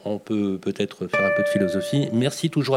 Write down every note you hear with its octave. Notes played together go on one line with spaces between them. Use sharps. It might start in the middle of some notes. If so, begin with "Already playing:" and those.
D5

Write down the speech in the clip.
on peut peut-être faire un peu de philosophie. Merci toujours